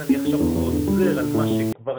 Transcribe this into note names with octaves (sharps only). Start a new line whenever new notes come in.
C#4
D3
E2
E2
D3
G3
D3
D3
A2
A2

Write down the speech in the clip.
אני עכשיו חוזר על מה שכבר